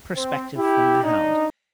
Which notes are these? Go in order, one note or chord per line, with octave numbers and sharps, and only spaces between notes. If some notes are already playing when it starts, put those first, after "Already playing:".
C4
E4 G4
D4 D#4